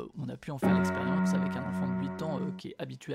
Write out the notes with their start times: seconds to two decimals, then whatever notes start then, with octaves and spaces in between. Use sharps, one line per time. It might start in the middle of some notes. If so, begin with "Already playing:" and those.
0.62 F#2 F#3